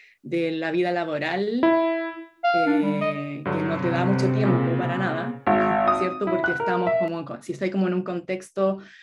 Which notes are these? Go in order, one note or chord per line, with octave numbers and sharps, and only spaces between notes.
E4
F5
D4
G3
D#5
G2 D3 F#3
C3
A#2 C#3
G#1
D#6
E4
F#6
A#4
E5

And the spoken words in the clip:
de la vida laboral, eh, que no te da mucho tiempo para nada, ¿cierto? Porque estamos como, si estoy como en un contexto